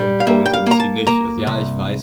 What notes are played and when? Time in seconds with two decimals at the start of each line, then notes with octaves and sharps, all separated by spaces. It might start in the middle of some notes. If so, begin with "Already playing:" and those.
Already playing: A#2 G3
0.20 F5
0.27 A#3 E5
0.46 G5
0.53 F5
0.66 A#3 A#5
0.80 A5
1.07 A#3 A#5
1.47 C2